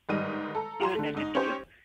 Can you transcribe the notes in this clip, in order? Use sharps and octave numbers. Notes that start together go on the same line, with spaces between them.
G1 G#2 D#3 G3 D#5 D#7
A4 A#5
F4 G4 A#5 C6
D3 A3
G#2 D#4
C#4 D#4 G4 C5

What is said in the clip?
Inclusive de revisión.